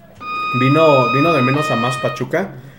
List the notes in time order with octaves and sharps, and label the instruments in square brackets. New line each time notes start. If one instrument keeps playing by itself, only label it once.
[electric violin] D#6
D#5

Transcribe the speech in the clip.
vino, vino de menos a más Pachuca.